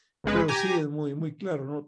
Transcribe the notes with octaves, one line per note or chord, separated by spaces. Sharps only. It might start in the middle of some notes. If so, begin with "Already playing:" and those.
G#1 C#3 G#3 B4
G4 G#5 A#5